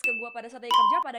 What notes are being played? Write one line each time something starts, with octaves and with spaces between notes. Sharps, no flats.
E7
B5 C6